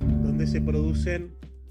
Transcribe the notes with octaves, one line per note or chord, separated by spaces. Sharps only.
G1 D2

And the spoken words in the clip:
donde se producen